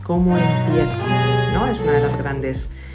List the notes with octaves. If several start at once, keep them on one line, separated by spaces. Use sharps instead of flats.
B2 F#3 D#4
F4
B2 F#3 G#4
B2 F#3 A4